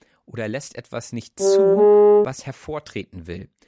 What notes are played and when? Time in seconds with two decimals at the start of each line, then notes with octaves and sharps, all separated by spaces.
1.40 G3
1.77 G#3